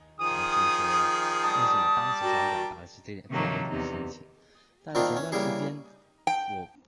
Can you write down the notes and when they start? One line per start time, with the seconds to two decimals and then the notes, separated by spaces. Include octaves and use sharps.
0.20 D#3 F3 G#4 D#6
1.43 G3 D5 A5 D#6
2.21 D4 F#4 A#4 G5
3.30 C3 D#3 F3 F#3 A3 A#3
3.68 E2 C3 D#4
4.95 A#2 D#3 B3 C4 D4 F4
5.17 C#4
5.32 C#3 E3 G3 A#3 G#4
6.27 G5